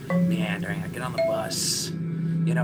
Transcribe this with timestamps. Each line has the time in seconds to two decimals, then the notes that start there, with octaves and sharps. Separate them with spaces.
0.10 F3
1.18 E5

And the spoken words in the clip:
meandering. I get on the bus, you know.